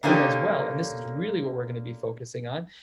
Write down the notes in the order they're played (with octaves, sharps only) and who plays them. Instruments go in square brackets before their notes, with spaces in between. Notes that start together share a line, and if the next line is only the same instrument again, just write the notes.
[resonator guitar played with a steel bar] A#2 D3 A#3 C#4 D#4 G4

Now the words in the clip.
And as well, and this is really what we're going to be focusing on,